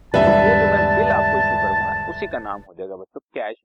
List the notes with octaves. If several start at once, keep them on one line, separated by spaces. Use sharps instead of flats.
E2 G#2 D3 G3 B4 E5 A5